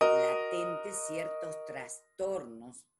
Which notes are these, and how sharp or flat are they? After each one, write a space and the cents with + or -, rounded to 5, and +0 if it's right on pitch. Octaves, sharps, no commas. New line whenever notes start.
F#4 +0 A#4 +0 D#5 +0